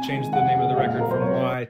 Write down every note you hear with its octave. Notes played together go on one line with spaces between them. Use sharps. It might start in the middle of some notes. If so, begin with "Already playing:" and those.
Already playing: C3 G#5
D#3 G#3
F2 F#5
C#3 G#3
D#5
A#2 F5
F#3 A#4
C5
C3 C#5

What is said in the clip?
change the name of the record from Why